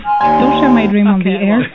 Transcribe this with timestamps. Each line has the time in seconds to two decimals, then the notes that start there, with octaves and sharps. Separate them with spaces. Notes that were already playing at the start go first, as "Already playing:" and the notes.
0.06 G#5 C6 F6
0.21 D#2 D5 G#5 C6